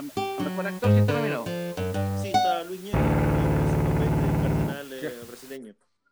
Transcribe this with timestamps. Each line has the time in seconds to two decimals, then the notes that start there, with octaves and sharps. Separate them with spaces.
0.17 G4
0.40 F#3
0.84 G#2
1.08 D3
1.46 F3
1.77 F#2
1.94 G2
2.34 F#5
2.94 A1 D2